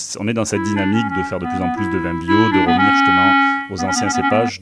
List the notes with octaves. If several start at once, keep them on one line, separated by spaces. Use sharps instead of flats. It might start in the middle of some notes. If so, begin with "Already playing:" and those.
E4
D4
C#4
C#4
B3
B3
E4
E4
D4
B3
C#4
B3
C#4
B3
C#4
B3
C#4
B3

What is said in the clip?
on, est dans cette dynamique de faire de plus en plus de vins bio, de revenir justement aux anciens cépages.